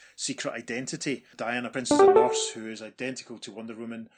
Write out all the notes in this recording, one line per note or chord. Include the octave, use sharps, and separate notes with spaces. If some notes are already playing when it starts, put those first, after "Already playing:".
D4
G4
F#4
A4